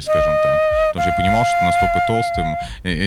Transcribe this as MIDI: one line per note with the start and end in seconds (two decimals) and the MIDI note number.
0.07 0.91 75
0.97 2.61 77